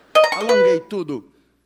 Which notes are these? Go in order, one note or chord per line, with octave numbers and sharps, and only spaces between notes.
D#5
A#5
C#6
D#5
B4